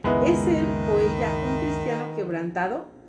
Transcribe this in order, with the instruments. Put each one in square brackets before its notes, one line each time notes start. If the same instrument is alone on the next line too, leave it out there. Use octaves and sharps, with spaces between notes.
[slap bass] C#2 F#2 [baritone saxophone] D#3 [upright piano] G#3 B3 E4